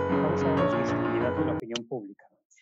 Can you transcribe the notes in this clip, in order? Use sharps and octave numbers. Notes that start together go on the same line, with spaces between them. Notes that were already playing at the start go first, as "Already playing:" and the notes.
Already playing: F#1 B4
F#2 C#3
F#1
F#2 C#3
A#1 C#5
A#2
A#1
A#2
F#1 B4
D#3